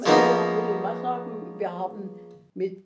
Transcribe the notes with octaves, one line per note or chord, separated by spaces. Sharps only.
C#3 F3 A#3 B3 D#4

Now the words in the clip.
Ziel äh, war. ich will Ihnen was sagen, wir haben mit